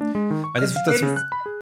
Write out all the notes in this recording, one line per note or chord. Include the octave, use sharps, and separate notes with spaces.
D4
G#3
D#3
C#6
F6
F5
F#6
C#3
F#6
B5
G#4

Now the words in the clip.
das, das, das,